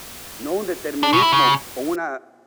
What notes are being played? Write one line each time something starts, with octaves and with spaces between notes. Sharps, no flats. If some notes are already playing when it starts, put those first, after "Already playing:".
D4
B2
E4
C#3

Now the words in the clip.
no un determinismo o una